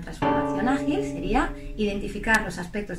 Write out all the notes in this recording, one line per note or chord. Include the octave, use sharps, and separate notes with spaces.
C#3 D4 G4 A4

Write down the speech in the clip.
transformación ágil sería identificar los aspectos